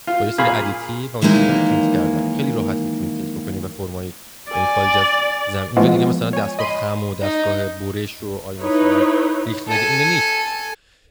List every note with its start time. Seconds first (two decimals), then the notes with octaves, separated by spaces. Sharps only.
0.07 F4
0.38 A#2 G#4 F5 B5
1.21 D#2 E3 F#3 G#3 A#3 D#4
4.52 D5 G#5
5.77 E3 F3 G#3 A3 B3 F4
6.33 C#5 G#5
6.59 D#5 B5 C6 D#7
7.22 D#4
8.59 D#4 E4 B4 C#5
9.68 A4 G#5